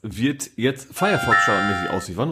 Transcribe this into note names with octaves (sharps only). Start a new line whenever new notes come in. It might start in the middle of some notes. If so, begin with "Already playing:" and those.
F5 G5
E6 A6 A#6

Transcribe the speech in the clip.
wird jetzt Firefox standardmäßig ausliefern